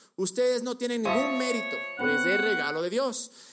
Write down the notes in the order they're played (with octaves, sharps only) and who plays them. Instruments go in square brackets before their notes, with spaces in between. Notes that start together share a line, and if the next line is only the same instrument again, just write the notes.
[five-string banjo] F3 E5 A5 [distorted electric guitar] C#5 [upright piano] D#6 A#6 D#7
[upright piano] B3 C4 B4 [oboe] F#5